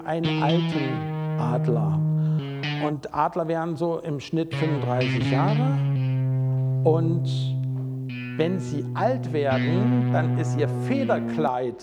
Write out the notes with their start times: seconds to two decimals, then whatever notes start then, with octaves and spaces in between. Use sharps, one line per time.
0.25 D#3
0.49 E3
0.72 D#3
2.39 C#3
2.63 D3
4.53 C#3
4.77 B2
5.01 C3
5.20 C3
5.25 C#3
5.48 D3
5.72 C#3
5.95 C3
8.10 B2
9.51 B2
10.95 A#2